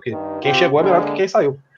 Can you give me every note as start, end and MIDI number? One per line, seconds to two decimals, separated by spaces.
0.10 0.39 43
0.10 0.39 51
0.43 0.69 60
0.43 0.69 65
0.43 0.69 67
0.79 1.15 50
0.79 1.15 56
0.79 1.15 58
0.79 1.15 62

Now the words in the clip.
Que quem chegou é melhor do que quem saiu.